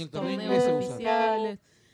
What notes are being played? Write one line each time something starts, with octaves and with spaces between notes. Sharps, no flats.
C4
B3
A3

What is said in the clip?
el torneo torneos oficiales.